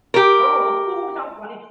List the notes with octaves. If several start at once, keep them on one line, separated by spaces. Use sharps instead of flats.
G4 A#4